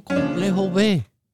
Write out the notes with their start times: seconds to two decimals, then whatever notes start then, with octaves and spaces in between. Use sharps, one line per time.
0.10 C#4
0.16 D#2 C#3 F3 D4